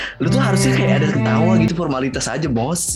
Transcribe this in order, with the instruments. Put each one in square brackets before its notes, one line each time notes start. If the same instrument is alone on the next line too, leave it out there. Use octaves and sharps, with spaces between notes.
[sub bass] C3 [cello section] G3
[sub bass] A#2 [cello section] A3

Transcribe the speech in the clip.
lu tuh harusnya kayak ada ketawa gitu formalitas aja bos.